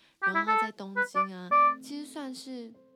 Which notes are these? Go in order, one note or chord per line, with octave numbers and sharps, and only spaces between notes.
G4
E4
A4
B4
D5
D5